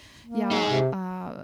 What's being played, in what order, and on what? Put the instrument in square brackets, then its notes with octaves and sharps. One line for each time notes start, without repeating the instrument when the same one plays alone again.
[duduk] A#3
[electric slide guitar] D#4 G#4
[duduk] C3